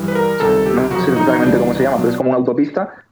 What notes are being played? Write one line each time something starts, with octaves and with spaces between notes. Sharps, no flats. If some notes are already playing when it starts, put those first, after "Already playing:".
Already playing: G2 E3 G3
B4
A#4
C#2 C3 D#3 G3 A4
G4
F#2 C#3 F3 F#4
D#4
C#2 C#3 E3 G3 D4
B2 F#3